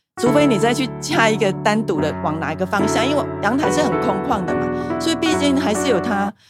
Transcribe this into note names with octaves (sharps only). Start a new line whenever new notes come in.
F#4
D2 D3 F#3 E4 A4
D2 D3 F#3
F#2 F#3
F#2 D3 F#3 E4 A4
E2 D3 F#3 F#4 B4
E4 A4
E2 B2 F#3 D4 F#4
F#4
E4
F#4
F#2 F#3 E4
D4 F#4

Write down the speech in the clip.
除非你再去加一个单独的往哪一个方向，因为阳台是很空旷的嘛，所以毕竟还是有它，